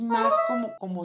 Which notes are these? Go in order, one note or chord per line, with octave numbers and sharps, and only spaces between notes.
A#4
A4
C#5
D#5
E5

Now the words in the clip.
más como, como